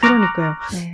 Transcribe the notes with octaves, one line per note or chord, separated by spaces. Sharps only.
A#5 C#6 D6 F6 F#6 A#6